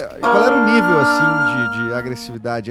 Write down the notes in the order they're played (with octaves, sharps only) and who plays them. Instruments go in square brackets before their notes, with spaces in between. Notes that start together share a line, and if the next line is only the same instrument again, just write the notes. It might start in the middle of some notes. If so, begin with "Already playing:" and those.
[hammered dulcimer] A#3 C#6 D6 [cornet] D4 [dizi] F6